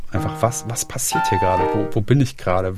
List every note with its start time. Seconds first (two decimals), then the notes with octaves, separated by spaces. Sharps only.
0.16 D#3
1.12 G5 A5 F6
1.57 D#4 G4 A#4